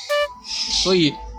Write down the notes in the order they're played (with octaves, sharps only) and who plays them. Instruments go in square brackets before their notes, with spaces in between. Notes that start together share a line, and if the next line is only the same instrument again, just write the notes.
[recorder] D5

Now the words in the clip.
所以，